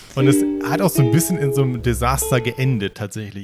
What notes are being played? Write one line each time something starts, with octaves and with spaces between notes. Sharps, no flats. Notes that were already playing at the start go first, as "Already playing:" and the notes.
D4 G4 A#4
E4 G#4
C2
A4